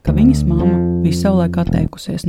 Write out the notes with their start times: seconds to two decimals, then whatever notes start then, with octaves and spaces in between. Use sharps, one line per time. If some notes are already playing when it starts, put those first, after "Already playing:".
0.07 D2
0.59 F2 F3
1.67 E1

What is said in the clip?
ka viņas mamma bija savulaik atteikusies